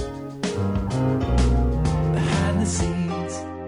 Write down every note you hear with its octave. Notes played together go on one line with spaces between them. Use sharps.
G2
C3
B1
D#3
F2